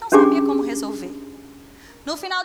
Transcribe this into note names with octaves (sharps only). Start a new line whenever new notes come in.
C#4 D4 G4 G#4 G#5 D6